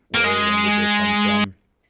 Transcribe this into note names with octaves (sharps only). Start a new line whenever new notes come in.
A#3
G#3